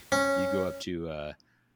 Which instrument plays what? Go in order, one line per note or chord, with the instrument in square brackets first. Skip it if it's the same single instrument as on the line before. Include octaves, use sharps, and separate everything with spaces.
[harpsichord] C#4